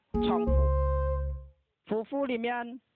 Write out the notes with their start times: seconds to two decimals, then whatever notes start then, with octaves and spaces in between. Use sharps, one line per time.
0.14 A#3 G#4
0.47 C#2 C5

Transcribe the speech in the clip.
从夫，夫妇里面